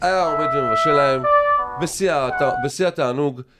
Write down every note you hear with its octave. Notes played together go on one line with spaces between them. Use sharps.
A3 C#4 E4 E5
B3 E4
D5
B3 D4 F#4
G#3 C#4 E4 F#5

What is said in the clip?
היה עומד ומבשל להם, בשיא הת- בשיא התענוג,